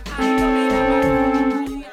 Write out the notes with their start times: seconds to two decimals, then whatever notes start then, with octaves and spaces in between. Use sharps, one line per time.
0.19 C4 A4 C#5
0.82 C#4